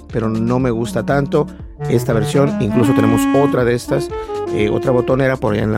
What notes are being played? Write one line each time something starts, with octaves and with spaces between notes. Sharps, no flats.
G#3
F3
F#3
F3
F#3
G#3
F#3
D3
B2
C#3
D3
F3
A3
G#3
A3
D4
C#4
D4
F4
A4
G#4
F4